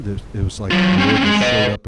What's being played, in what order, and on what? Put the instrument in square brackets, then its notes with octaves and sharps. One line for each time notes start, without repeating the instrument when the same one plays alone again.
[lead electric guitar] F#3 F4
C4 C#4
G#3 G#4
B4 D#5